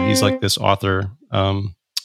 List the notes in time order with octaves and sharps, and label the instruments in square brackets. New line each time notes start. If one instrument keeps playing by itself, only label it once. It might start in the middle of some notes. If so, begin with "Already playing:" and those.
Already playing: [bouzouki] C4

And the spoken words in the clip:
He's like this author, um,